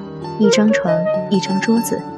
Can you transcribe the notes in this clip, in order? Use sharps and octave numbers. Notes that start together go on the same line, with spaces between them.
A#4
C5
C#5
D#5
D#5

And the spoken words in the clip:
一张床，一张桌子，